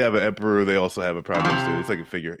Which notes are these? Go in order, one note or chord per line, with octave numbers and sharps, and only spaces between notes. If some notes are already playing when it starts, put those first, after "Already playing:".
G2
F2
F3
C3